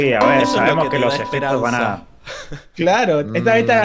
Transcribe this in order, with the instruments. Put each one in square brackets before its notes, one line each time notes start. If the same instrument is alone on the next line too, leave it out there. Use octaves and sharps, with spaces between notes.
[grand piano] C4 D4 [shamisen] C5 [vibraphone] B5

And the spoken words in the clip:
Sí, a ver, sabemos que, los efectos van a Claro, esta vez están mm.